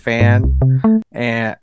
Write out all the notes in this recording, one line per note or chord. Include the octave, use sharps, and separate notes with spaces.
G#2
C2
C3
A3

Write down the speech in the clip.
fan, and